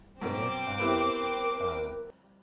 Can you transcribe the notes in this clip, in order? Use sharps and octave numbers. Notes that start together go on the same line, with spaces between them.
F#2 B2 C4 D6
B3 E4 G4 A#4